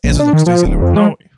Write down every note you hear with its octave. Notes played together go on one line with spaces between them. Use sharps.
A#1
D4
D#3
F3
D1
F2
G#3